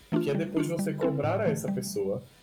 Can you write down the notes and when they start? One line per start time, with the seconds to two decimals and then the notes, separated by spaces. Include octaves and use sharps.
0.12 E3 A3 D4 F4
0.35 G3
0.57 D4 F4
0.79 G3
1.01 C4 E4 A4
1.23 A2
1.46 E3 A3
1.68 G3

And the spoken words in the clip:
que é depois você cobrar a essa pessoa